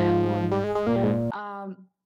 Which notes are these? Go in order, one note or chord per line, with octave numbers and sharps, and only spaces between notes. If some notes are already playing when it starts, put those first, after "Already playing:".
Already playing: G#2 F3
G3
G#3
G#3
A#2 A#3
G3
G#2